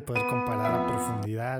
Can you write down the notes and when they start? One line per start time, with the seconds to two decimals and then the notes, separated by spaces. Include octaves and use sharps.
0.16 B3 D#7
0.65 F2 E5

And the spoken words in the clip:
poder comparar a profundidad